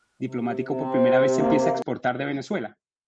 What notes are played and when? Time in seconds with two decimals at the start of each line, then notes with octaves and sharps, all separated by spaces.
0.21 C3
0.39 C3
0.59 C3
0.79 C4
0.97 C3
1.16 C3
1.36 A#3
1.55 A#3